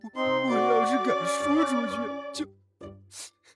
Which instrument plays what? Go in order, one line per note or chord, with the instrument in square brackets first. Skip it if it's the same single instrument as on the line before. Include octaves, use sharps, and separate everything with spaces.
[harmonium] C4 D#4 [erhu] C6
[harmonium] F#4 [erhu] D5
[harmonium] C#4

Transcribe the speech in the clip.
我我要是敢说出去，就